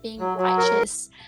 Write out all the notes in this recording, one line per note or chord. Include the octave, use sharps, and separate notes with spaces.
F#3
F#3
A#4